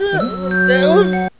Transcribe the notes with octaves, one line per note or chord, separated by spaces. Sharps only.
F#3 E6
G6
C5
F#5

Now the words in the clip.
uh, that was